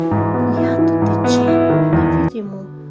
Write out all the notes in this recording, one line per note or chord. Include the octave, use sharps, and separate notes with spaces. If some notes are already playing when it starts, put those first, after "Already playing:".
Already playing: E3
G#2
B3
E4
E3
G#2
B3
E4
D#3
E2